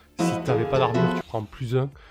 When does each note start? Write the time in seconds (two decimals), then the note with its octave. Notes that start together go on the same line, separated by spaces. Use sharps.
0.19 F3 E4 F#4 B4 D#5
0.47 D3 A#3 G#4
0.75 G#4 A4
0.94 F3 B3 F4 F#4 B4 E5